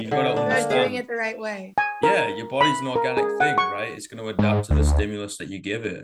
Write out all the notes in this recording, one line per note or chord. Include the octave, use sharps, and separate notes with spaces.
D3
D4
A#3
G#4
G#5
A#4
B5
A#4
G#4
F#5
C#6
G#2
D2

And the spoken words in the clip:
you've got to understand. You're understand. doing it the right way. yeah, your body's an organic thing, right? It's going to adapt to the stimulus that you give it.